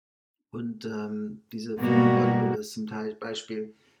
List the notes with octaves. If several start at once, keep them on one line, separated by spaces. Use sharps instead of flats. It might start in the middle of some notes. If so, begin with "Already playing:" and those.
G#2 B2 G3 A#3 F#4